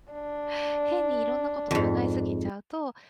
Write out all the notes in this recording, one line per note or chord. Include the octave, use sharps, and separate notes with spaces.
D4
F2 G#2